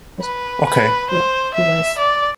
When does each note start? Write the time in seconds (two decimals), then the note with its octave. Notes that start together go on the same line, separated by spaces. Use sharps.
0.22 B4
0.67 B4
1.11 C5
1.54 E5
1.98 D5